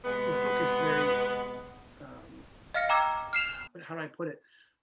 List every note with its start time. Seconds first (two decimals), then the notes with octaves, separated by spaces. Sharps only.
0.04 C3 G#3 B3
2.74 D#5 F5 F6 A#6 C#7
2.89 G5 A#5 D6 E6 G#6
3.33 F6 C7 E7 F7